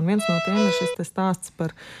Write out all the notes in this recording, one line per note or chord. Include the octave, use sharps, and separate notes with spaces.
E5
B4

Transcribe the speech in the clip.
Un viens no tiem ir šis stāsts par